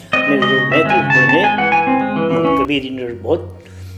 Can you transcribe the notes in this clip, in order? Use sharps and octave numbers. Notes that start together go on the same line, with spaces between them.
C4 D#5
G#3
C#3 D#5
C#3
C4 E5
G#3 G#5
C#3
C#3 A5
C4 A5
G#3 G#5
E3 F#5
E3 G#5
C4
G#3
E3
E3
C#4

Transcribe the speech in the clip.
més de dos metres per mi, no em cabia dins el bot,